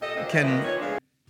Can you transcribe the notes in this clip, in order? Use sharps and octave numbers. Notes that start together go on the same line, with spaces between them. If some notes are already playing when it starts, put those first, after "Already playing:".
A#2 G4 A4 D#5
A#2 A#3 D4 F4 C5
G2 D#3 C#4 E4
D#3 F3 A3 A#3 B4 D#5
A#2 C#5
C#3 G#3 A3 B3 D4 F5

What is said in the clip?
can